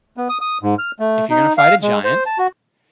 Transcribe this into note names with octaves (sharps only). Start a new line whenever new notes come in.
B3
D#6
D#6
G#2
F6
A3
D#4
F5
G#3
C5
A5
F#4